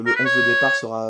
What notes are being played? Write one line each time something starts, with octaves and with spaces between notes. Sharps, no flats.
A#4
B4
C#5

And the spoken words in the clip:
le 11 de départ